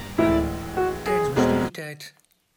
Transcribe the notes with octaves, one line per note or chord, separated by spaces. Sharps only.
A1 A2 E3 G#3 E4
F#4
G#4
E1 E2 B2 G#3 C4